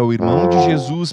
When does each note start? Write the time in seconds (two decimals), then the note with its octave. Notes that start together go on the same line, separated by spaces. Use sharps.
0.20 F2
0.55 F#5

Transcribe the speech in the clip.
é o irmão de Jesus,